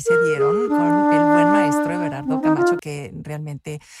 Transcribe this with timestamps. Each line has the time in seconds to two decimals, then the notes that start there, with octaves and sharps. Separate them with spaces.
0.06 A#4
0.38 G#4
0.69 D4
2.26 C4
2.42 D#4
2.57 F4